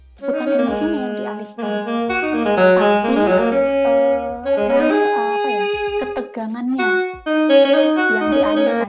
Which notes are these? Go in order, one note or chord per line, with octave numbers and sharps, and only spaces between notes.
C#4
D#4
C#4
A#3
G#3
A#3
G#3
A#3
F#4
D#4
A#3
G#3
F#3
G#3
A#3
G#3
F#3
A#3
C#4
C#4
G#3
C#4
D#4
G#4
F#4
D#4
C#4
C#4
D#4
F#4
D#4
C#4
D#4
C#4
A#3